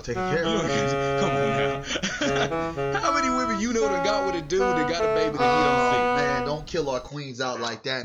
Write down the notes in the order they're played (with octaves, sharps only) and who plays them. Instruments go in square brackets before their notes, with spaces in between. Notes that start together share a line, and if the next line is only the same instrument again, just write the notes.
[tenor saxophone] F#3
E3
E3
C#3
C#3
E3
C#3
E4
C#4
B3
A3
B3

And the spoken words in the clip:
taking care of You them. got come on now. How many women you know done got with a dude that got a baby that he don't oh, see? man, don't kill our queens out like that.